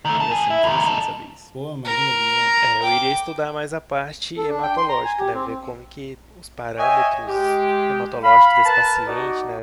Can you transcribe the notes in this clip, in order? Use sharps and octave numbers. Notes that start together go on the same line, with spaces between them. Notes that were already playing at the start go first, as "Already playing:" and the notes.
D#3 A3
B2 A5
F3 G#4
E4
E2 D#3
D#4 A4
A#4
G5 D6
A4
D4
G5
C6
A#5
G#5
G4
C4
C#5 D#5 E5 G5 G#5
G#3 G4
F5 B5
A#4 B4 A5
D#4 F#4 D5